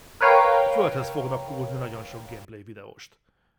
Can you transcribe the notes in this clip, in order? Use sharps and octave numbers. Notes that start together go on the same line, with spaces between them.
A#4 B4 C#5 F5 G5 A#5